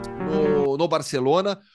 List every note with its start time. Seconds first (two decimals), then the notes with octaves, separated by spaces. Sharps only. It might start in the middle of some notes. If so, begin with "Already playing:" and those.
Already playing: A#2 G3
0.20 F#3
0.33 G3
0.45 F#3